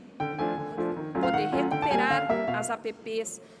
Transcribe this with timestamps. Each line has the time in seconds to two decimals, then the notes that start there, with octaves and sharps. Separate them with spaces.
0.20 D3 G5
0.39 F3 A3 D4 F4 G#5
0.58 D3
0.77 F3 A3 D4 F4
0.96 D#3
1.15 F#3 A3 C#4 F4
1.23 F5
1.33 D#3 F#5
1.52 F#3 A3 C#4 F4
1.71 D3 G5
1.82 A5
1.91 G3 A#3 G#5
2.10 D3 F5
2.29 G3 A#3 E5
2.48 B2 F5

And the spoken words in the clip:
poder recuperar as APPs